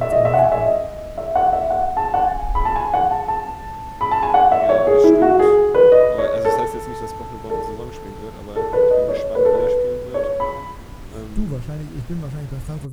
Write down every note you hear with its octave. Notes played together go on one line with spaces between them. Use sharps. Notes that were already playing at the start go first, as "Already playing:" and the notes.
E5
D#5
E5
F#5
G#5
E5
D#5
E5
F#5
E5
F#5
A5
F#5
G#5
B5
A5
G#5
F#5
A5
A5
B5
A5
G#5
F#5
E5
C#5
G#4
E4
F#4
G#4
B4
D#5
C#5
A4
A4
A4
B4
D#5
C#5
B4
A4
B4
C#5
B5